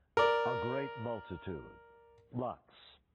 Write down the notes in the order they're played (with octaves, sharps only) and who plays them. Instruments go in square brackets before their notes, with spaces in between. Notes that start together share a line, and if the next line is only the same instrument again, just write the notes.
[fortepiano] A#4 D5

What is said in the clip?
a great multitude. Lots.